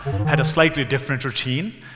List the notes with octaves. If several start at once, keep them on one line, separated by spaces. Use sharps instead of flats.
C#3
G2
G#2
D#3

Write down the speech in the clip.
had a slightly different routine.